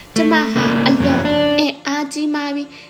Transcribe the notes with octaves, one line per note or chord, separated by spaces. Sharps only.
A3
C#3 A3 A#3
F2 C#3 F#3 C#4
D4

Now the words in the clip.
ကျမဟာအလွန်အင်အားကြီးမားပြီး